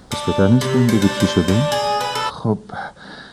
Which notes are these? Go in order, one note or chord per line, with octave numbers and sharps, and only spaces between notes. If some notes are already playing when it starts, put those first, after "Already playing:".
D4
C3
C5
D4
C5
D4
G#4
B4
A4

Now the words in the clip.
پس بهتر نیست بهم بگی چی شده؟ خب